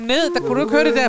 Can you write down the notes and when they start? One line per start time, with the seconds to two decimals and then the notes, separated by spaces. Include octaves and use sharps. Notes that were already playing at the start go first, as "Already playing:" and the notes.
0.17 F4
0.43 A#4
0.47 G#4
0.69 A#4